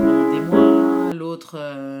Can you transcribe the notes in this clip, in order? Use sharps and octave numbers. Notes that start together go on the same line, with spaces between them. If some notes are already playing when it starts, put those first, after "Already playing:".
Already playing: G#3 C#4 E4
G#3 C#4 E4